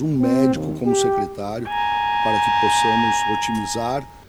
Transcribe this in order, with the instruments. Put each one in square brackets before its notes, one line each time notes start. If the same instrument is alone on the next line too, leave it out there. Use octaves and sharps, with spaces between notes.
[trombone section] C4
D#2
G4
[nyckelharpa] G#5 A#5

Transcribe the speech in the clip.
um médico como secretário para que possamos otimizar